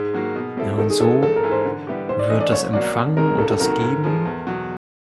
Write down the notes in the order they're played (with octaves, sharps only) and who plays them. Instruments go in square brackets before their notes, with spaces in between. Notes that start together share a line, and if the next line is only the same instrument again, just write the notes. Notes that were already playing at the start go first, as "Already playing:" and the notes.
Already playing: [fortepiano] G#2 [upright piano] G#4
[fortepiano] D#3 F#3 A#3
B2
G3 C4 E4 A4
[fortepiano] D#3 [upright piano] A4
[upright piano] G#4
[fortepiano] G#3 B3 [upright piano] A4
[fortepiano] A1 [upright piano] A4
[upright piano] A#4
[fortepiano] G#2 E3
[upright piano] C5
[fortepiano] D3
G3 B3 E4 G4
[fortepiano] G#2 [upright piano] C5
[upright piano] D5
[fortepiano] E3 A3 D4 [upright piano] D#5
[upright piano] D5
[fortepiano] C2 [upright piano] C#5
[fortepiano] B2 F#3 A#3 [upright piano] D5
[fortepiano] F2
[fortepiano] C3 D#3 G#3 [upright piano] A#4
[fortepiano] C#2 [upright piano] A4
[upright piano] A4
[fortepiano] C3 D#3 F#3 A#3 [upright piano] A#4
[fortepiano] G#2
F3 G#3
E2
B2 F#3